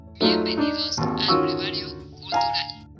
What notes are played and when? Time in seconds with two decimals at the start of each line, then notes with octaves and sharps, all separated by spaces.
0.21 F#3 A3 D#4 F4
0.58 D4 D#4
0.98 G#1 D#2
1.28 D#3 C#4 F4 F#4 C#6 E6
2.32 F5 G#5 A#5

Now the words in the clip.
Bienvenidos al Brevario Cultural,